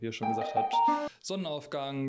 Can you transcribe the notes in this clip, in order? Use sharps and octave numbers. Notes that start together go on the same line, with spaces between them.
G5
D#5
G5
A#5
D4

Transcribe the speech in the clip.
wie er schon gesagt hat, Sonnenaufgang,